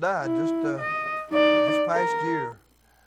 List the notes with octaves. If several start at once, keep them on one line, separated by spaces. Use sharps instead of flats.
E4
D#5
D#4 D5
A#4